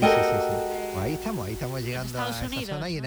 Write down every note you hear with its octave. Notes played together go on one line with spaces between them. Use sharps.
F#4 G4 A4 A#4 D#5 G5